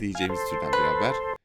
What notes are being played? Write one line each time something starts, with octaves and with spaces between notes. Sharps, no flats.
F5 G#5
A4 C5
B4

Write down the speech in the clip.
diyeceğimiz türden bir haber.